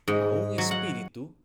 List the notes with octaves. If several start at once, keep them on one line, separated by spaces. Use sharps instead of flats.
G#2
F#3
F#5